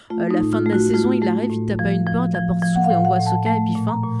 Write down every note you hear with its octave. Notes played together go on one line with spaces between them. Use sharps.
A3 F4
D#4
A2
F4
A3
F#4
A3 F4
A3
A2
F3
F3
F3
F3
F#5
F5
A2
F#5
A2
A5
A3 A5
A#2
A#5
A#2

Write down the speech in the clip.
la fin de la saison, il arrive, il tape à une porte, la porte s'ouvre et on voit Ahsoka et puis fin,